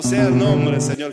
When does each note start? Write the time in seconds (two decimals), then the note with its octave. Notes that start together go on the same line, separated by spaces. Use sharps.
0.04 B2
0.18 C3
0.31 B2
0.45 D3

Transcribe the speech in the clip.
sea el nombre, Señor